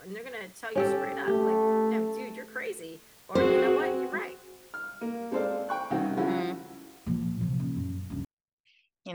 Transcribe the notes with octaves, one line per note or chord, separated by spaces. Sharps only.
C#4 G4 A4
A3 G4
C4 F#4 G#4 C5
F6
A#3
G#3 C4 A4 C5 D5 F5
G5 C#6 F#6
C2 C3 D#3 C4 C#4 F#4
C#3 F3 G#3 C#4 E4 F#4
A#2 F3
C3 F3
D#1
F#2
C#2 G2